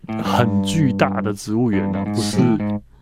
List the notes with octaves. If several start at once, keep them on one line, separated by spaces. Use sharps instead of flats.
A2
G2
G2
G2
G#2
G#2
A2
G#2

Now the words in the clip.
很巨大的植物园啊，不是。